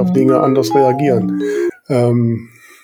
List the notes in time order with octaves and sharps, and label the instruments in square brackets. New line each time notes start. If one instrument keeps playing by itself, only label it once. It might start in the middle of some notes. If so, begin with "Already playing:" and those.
[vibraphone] D#4
D#6
G#4
E4
G#5
F5
F#3
D4
G#4
F4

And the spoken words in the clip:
auf Dinge anders reagieren. Ähm,